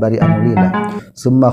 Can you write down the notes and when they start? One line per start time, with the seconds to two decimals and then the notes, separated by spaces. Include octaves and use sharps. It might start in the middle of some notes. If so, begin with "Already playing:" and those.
0.21 E3
0.57 F#3
0.74 G#3